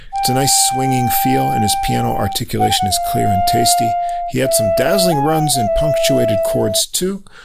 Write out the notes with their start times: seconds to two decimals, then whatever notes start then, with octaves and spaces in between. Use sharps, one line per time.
0.13 G5
2.60 F#5
2.69 G5
2.79 F#5
2.91 F5
4.44 E5
5.12 G#5
5.26 G5
5.40 F#5
5.53 F5
5.67 E5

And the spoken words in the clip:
It's a nice swinging feel, and his piano articulation is clear and tasty. He had some dazzling runs and punctuated chords too,